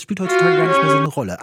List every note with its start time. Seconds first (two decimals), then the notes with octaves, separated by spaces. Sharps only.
0.25 F4 F#4
0.66 C#4 G4